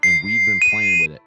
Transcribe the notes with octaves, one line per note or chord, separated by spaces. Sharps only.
C7
D#7